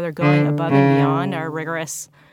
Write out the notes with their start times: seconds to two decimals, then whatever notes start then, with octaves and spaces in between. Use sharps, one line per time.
0.22 D3
0.70 C#3